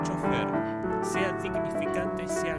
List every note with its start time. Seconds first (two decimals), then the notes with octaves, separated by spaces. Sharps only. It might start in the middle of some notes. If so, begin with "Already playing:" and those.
Already playing: E2 D3 G3
0.23 D3 G3
0.53 A2
0.84 F#3
0.90 A4
1.02 G4
1.14 A2 F#4
1.45 F#3
1.55 E4
1.75 G2 E4
1.85 F#4
1.96 E4
2.05 F#3
2.29 E4
2.36 F#4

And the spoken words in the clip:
chofer sea dignificante, sea